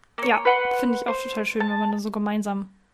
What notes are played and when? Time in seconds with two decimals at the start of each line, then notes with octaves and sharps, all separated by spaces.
0.18 A#3 C#5
0.45 B4 F#5 C6
1.08 C5
1.60 A5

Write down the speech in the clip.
ja, finde ich auch total schön, wenn man da so gemeinsam